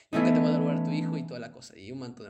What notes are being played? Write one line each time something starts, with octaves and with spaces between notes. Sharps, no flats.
E3 F3 A3 B3 C#4 D#4